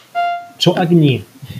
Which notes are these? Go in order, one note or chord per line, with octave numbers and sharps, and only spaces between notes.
F5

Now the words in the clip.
Čo ak nie?